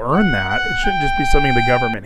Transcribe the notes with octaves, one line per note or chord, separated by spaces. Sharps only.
F#5
F#5
G5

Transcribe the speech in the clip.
earn that. It shouldn't just be something the government